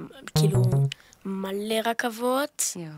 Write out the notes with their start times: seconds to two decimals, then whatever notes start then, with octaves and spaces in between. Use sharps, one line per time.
0.36 D#3
0.54 B2
0.72 C#3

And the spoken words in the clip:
כאילו מלא רכבות.